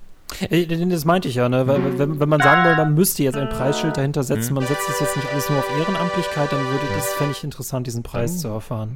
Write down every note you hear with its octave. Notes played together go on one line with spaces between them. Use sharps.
F#3 B3 F#4
F5 F#5 C6 E6 F6 G#6 A#6
A3
D#4 F#4 B4
G4 B4 D5 B5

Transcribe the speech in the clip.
Äh, das meinte ich ja, ne? Mhm. Wenn, wenn man sagen wollte, man müsste jetzt ein Preisschild dahinter setzen, mhm. man setzt das jetzt nicht alles nur auf Ehrenamtlichkeit, dann würde, mhm. das fände ich interessant, diesen Preis zu erfahren.